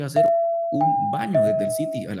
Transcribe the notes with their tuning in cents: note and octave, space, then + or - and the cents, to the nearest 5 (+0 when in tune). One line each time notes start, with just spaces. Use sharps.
E5 +35
G5 +40
E5 -40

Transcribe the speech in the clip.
iba a ser un baño desde el City al